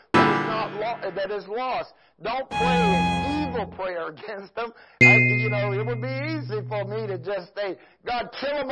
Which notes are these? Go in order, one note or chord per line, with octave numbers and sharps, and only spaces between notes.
A#2 D3 E3 G3 G4 E6
C2 F2 F3 G#5
B2 C7 D#7